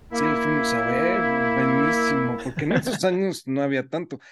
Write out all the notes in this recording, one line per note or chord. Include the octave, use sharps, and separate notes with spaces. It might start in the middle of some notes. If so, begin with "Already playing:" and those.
A#3 E4